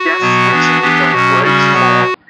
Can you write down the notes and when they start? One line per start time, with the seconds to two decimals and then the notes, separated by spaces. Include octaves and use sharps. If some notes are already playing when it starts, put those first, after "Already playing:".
Already playing: F#4
0.20 B2 F#3 B3
0.50 E3 B3 D4
0.82 E3 B3 D4 G4
1.12 B2 F#3 C#4 F#4
1.42 C#3 G3 C#4 F#4
1.73 B2 F#3 B3